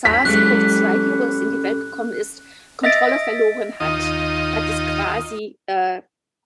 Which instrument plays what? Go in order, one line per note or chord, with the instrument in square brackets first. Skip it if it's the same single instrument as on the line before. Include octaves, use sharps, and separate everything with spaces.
[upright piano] B6
[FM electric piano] F#3 G#3 [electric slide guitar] C#4 G4 A4 [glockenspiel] F#6
[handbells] D#5 E5 A6 D7
[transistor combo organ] D#2 D#4 F4 D#5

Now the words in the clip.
SARS-CoV-2-Virus in die Welt gekommen ist, Kontrolle verloren hat, hat es quasi äh,